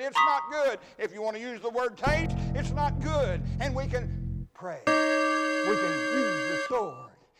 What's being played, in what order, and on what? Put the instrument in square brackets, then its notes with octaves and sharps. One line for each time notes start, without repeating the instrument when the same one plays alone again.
[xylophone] A#5 C6 C#6 D#6 B6
[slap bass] F1 E2 A2
[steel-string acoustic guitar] D#4 [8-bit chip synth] C#5 G6 C7 [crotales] D6